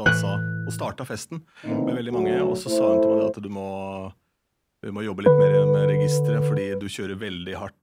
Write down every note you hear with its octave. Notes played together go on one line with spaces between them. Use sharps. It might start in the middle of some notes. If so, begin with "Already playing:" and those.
A2 E3 F#6
D3 E3 A3 A#3 C4 D#4
D2 F#3 A3 F#4
A3 E4 C5
D3 B4